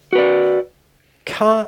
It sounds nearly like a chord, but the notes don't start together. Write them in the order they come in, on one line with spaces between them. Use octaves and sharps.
F#4 B4 D5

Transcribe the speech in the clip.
Hva